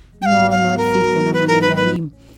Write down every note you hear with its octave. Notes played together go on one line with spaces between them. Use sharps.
G#2 F#3 B3 F#4 F5 G5
F5
A#4
G#2 F#3 B3 D#4 B4
A#4
B4
B4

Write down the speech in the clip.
No, no existe una manera. Y